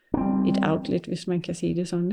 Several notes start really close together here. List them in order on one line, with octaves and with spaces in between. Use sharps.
D4 C4 G3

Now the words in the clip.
et outlet, hvis man kan sige det sådan.